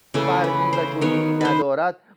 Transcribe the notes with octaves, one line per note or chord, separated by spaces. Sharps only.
C#3 E3 A3 A4
B4
C5
D#3 F#3 B3 C#5
B4 C5